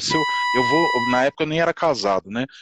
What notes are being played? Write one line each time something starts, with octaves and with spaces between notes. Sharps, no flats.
B5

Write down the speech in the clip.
se eu, eu vou. Na época eu nem era casado, né?